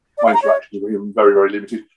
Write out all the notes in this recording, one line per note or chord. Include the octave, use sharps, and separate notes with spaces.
D5
F5
A#5
C#5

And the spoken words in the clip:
my interactions were even very very limited.